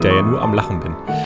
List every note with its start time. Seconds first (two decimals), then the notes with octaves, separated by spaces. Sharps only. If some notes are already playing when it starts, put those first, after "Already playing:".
Already playing: F#2 E3 G#3 B3 D#6
0.10 C#6
0.43 A5
1.07 D#3 A3 F#5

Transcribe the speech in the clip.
da ja nur am Lachen bin.